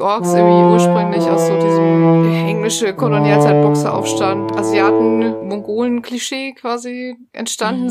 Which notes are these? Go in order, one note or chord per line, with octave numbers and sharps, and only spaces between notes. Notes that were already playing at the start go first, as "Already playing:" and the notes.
F3
E3
D3
A2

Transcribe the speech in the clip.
Orks irgendwie ursprünglich aus so diesem englische Kolonialzeit-Boxeraufstand, Asiaten, Mongolen-Klischee quasi entstanden mhm.